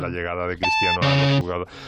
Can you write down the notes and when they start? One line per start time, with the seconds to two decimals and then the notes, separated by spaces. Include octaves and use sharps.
0.64 A5
1.02 C#3